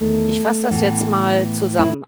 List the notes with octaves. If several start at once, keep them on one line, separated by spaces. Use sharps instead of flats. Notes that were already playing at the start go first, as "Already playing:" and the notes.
Already playing: E2 D#3 A3
A2 E3 B3
E4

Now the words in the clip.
Ich fasse das jetzt mal zusammen.